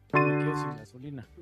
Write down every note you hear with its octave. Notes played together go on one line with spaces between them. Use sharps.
D3 D4 F#4 C6 A6 D#7